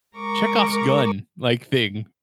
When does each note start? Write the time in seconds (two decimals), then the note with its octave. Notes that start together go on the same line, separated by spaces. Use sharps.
0.17 G#3 A#4 A#5 C#6 D6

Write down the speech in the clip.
Chekhov's gun like thing